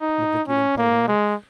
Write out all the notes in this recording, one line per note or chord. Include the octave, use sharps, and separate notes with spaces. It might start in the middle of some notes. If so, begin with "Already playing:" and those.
Already playing: D#4
C#4
A#3
G#3